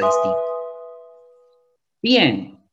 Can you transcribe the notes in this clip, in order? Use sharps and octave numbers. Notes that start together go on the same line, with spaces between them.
B4 E5 G#5 C6 D#6